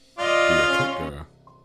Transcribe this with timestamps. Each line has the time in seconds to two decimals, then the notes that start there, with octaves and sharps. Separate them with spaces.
0.18 F4 D5 D#5
0.65 C#4